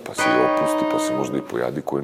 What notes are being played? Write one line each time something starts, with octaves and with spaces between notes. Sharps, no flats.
D#4 B4 C#5 G5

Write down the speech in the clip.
pa se i opusti, pa se možda i pojadikuje